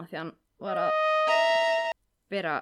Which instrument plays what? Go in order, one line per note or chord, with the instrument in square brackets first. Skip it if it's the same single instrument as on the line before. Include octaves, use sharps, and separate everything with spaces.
[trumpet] D#5
[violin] E5 A#5